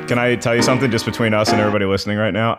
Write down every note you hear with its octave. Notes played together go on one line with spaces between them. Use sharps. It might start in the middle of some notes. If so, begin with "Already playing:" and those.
Already playing: D#3 F#3 A#3
C#2 B2 G#3 D#4 A#4
F2 F3 A#3 F4 G#4